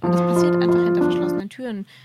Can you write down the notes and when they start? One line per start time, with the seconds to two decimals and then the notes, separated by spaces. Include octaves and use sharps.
0.03 F3
0.36 F4
0.68 F4
1.01 D4